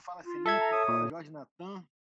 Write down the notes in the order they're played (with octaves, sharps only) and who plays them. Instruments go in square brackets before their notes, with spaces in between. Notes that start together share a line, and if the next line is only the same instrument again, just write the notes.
[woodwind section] F4
[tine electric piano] A4 E5 G#6
[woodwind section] A5 A#5
C#5 D#6
[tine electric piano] A#2